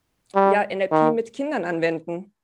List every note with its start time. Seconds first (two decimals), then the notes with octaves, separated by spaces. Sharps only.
0.35 G3
0.92 D#3